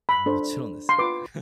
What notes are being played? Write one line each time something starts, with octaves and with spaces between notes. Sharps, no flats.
B5
D4 A4 C5
C6
F4 B4 D6